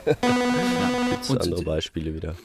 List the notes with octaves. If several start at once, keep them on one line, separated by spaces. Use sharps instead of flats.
B3